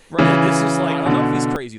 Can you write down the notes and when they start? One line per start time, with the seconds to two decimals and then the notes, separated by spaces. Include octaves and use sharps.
0.19 C#3 E3
1.06 B2 D3